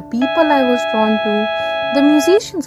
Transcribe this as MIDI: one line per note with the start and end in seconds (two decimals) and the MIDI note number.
0.22 2.37 76
0.22 2.37 80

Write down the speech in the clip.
people I was drawn to, the musicians